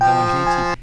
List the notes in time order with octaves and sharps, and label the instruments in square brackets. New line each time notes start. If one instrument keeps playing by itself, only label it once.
[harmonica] F3 [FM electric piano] G5
[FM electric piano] G#5